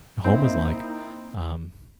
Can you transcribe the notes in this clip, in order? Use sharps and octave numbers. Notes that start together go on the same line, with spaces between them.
A#3 C4 D#4 E4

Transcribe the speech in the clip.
home is like. Um,